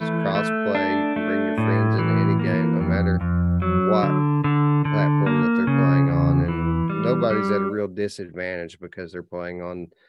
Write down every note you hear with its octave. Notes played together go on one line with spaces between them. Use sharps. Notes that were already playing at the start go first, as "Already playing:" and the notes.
Already playing: E3 A3
A3
D4
A3
A2
E3
A#3
F2
F2
F#3
D3
D3
D3
A#3
C#3
E2
E3
G3
G3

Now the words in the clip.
It's cross play. You can bring your friends into any game, no matter what platform that they're playing on and nobody's at a real disadvantage because they're playing on